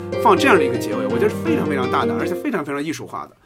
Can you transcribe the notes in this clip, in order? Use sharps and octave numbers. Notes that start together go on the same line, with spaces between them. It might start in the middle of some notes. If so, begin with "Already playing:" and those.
Already playing: G2 F3
G4 C5
D#4 G4
F4 A#4
D#4 G4
G3 C4
G2 D#3 F3 A#3
G3
F3 A#3
G3
D#4 G4
A#3 D#4
C4 F4